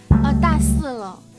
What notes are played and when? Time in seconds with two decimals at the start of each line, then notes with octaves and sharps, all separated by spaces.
0.10 C#2 F#3 G3 A3